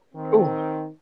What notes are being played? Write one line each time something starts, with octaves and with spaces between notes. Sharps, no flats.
D#3 C4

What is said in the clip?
Ooh.